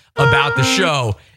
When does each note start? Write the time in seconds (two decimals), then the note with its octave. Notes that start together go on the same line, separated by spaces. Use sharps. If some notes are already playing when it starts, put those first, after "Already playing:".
0.17 A#4
0.56 C4